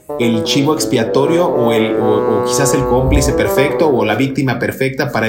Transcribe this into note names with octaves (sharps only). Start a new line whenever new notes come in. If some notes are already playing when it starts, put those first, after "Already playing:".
D3
E3
E3
B2
A2
A2
A2
G2
B2
C3
C3
D3
A2
B2
C3
D3
E3
G3
G3
B2
A2
G2
A2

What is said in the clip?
el chivo expiatorio o, el, o quizás el cómplice perfecto o la víctima perfecta para